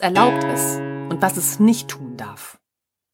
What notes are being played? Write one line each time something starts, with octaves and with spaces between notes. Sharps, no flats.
C#3 E4 G#5 A5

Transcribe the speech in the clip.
erlaubt ist und was es nicht tun darf.